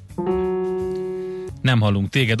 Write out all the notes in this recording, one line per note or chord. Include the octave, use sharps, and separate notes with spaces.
F3
F#3